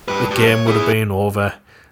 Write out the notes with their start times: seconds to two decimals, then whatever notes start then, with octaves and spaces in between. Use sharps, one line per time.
0.08 G2 B4
0.31 G2
0.47 C#5
0.68 E4 G#4